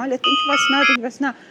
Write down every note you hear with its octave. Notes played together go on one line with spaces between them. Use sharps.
D#6 D#7 E7 F#7 G7
D6 E6 F6 C#7
E6 G#6 C7 D7 D#7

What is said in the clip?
Olha, tem que vacinar, tem que vacinar.